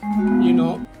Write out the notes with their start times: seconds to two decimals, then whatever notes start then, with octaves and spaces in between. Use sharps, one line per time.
0.03 G#3
0.11 A3
0.19 F#4
0.27 B3